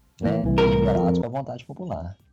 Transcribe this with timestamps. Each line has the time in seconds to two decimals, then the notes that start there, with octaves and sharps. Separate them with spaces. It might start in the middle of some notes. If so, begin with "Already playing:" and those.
0.23 E3 A#3
0.44 C2 E3
0.58 A#4
0.95 F2